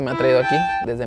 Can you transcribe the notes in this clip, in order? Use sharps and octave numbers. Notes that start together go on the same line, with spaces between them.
E4
G5 A5